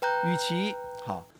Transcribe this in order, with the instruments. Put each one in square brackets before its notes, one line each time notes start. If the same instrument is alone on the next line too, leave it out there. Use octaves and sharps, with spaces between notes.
[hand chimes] B4 G5 A#5 F#6 G6